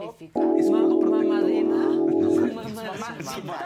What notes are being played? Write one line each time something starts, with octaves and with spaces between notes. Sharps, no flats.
B3 D4 E4 F#4 G#4